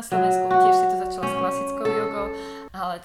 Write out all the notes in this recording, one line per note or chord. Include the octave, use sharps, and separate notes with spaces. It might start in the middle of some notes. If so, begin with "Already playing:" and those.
F#3
F#4
C#4
A4